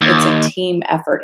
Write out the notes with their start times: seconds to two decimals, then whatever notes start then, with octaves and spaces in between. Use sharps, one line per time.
0.01 D#2